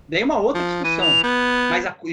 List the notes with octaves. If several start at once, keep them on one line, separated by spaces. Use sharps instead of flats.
F3
E3 D#7
F7
B3 G6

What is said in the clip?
Daí uma outra discussão. Mas a,